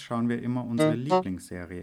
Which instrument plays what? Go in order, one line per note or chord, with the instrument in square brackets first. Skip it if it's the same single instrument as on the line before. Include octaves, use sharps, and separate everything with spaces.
[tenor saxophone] D#3
F#3